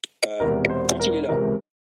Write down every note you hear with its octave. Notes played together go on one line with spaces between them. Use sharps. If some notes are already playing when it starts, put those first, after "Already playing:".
E1 E2 C3 E3 A#4
C5
A#4
C#2 C3 E3 A#4